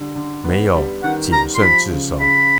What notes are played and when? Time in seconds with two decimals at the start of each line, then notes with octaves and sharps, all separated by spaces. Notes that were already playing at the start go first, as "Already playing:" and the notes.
Already playing: D3 G3
0.15 D3
0.44 B3
0.74 G3
1.03 D#3 F#5
1.32 G3 A#5
1.55 C6
1.61 F3 B5
1.90 C#3
2.20 C#3 B5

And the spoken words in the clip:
没有谨慎自守、